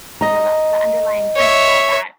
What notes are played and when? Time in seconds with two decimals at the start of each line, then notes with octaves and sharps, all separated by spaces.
0.21 D#5 A#5
1.36 C#5 E5